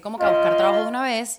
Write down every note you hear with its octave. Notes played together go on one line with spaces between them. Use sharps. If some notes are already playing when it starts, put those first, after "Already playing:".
F4 D#5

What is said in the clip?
como que a buscar trabajo de una vez